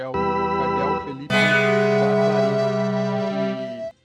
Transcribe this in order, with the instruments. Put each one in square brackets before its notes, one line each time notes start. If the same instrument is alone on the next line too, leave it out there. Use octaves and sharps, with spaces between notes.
[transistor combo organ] E2 G3 G4 B4 B5 E6
[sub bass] C3 [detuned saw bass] G3 [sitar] G#3 B3 [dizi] E5